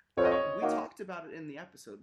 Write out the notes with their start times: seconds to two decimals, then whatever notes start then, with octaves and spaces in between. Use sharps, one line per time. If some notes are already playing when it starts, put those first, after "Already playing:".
0.17 F2 C#5
0.25 D#5
0.32 C#5
0.61 D#3 A#3 D#4 F#4